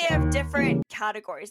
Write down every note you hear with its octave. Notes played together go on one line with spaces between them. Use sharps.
D#2
C#3 E3 G3 A#3